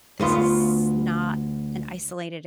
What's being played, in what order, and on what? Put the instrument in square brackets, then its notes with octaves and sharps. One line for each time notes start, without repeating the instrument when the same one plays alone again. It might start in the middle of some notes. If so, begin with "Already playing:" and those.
[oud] D2 B3 F4